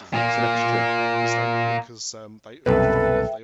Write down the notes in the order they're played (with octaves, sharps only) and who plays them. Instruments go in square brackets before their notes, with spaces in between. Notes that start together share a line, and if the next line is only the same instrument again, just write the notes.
[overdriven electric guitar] A#2 A#3
[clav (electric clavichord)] C2 F#2 B2 [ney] A4 [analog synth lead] B4 [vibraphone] E5 G5